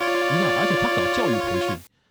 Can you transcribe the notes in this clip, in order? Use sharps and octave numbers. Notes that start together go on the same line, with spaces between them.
F4 C#5 D5